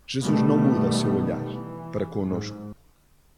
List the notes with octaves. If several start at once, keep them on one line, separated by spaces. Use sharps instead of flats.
B2 D#3 G3 A3 B3
E3
G#2